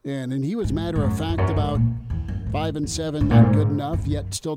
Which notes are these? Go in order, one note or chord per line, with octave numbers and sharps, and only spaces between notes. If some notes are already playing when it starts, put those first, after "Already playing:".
G#2
G#2
F#2
E2
F#2
G#2
A#2
E2
F#2
G#2
E2
G#2
A#2
G#2
F#2
F#2